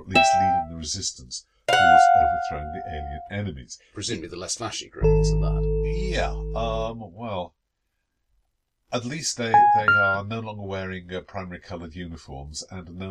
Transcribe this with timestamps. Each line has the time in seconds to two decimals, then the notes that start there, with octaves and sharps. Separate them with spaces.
0.15 E5 G5
1.68 F5 F#5
5.01 G#1 D#3 A4
9.54 G#5
9.88 F6